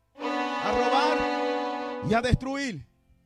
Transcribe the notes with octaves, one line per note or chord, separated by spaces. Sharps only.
B3 C#4 D4 B4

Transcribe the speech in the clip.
a robar y a destruir.